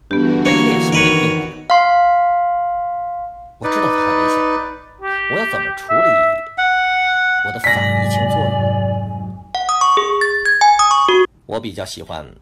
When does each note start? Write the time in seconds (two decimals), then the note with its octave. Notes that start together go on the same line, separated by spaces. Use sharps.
0.11 G2 D3 E3 B3 F#4 G4
0.45 A#3 C#5
0.93 D#3 A#4 B4 C#5
1.70 F5 C6
3.64 D#4 B4 D5
5.01 G4
5.89 E5
6.58 F#5
7.64 F1 G#2 F#3 D5 G#5 A#6 B6
9.55 F#5
9.69 D#6
9.81 C#6
9.97 G#4
10.21 A6
10.46 G#6
10.61 G#5
10.79 D#6
10.91 C#6
11.09 F#4